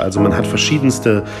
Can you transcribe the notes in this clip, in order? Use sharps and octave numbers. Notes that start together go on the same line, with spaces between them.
G#2 E3 G#3 B3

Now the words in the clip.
Also man hat verschiedenste